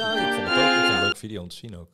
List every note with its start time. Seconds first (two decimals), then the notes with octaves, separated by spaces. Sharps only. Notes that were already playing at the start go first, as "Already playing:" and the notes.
Already playing: G6
0.12 A#3 D4 G4
0.50 C4 F4 G#4 F6